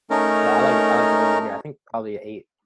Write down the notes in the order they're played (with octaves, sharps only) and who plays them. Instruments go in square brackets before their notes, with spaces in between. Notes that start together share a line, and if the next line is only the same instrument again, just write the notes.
[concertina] A3 C#4 D#4 A#4